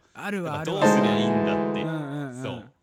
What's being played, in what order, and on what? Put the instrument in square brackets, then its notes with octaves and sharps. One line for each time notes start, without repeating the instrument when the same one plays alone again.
[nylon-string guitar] D2 G#3 [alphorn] E3 [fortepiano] D#4 C5 A5